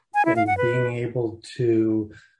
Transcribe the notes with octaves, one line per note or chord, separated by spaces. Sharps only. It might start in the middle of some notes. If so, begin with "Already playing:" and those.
G#5
E4
F5
F#5
B4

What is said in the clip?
and being able to